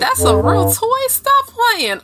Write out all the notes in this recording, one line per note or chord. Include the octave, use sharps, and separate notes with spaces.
F2
G2